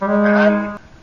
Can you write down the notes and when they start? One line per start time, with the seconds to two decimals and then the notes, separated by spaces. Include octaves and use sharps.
0.02 G3
0.07 G#3